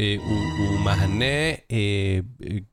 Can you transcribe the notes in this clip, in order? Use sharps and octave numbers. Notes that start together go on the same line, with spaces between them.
E2 D#3 A#5 B5 B6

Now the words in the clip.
הוא, הוא מהנה uh,